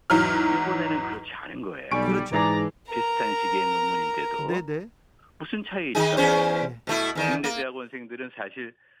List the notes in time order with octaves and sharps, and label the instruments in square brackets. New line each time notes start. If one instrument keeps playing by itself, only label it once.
[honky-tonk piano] E2 G#2 F#3 F6
[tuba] B1 [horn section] G3 [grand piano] G#5 C#6 D7
[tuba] G#2 [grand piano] E3 G#4 [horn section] D4 D5 A#5
[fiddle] A#4 A#5
[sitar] D#3 D#4 G#4
E2 C#4 C5
B2 A3 E4
E2 D#3
A#3